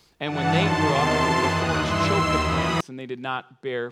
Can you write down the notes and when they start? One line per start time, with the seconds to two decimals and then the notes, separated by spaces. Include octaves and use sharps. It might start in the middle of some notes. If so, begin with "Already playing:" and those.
0.23 G2 E3 F#5 A5
0.53 F#2 D#3 A5 C6
0.84 E2 C3 D#3 A5 C6
1.14 F#2 E3
1.45 D#2 D#3 D#6 F#6
1.75 G2 E3 C6 E6
2.06 D#2 D#3 C6 E6
2.36 F#2 E3 B5 D#6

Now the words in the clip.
and when they grew up, the thorns choked the plants and they did not bear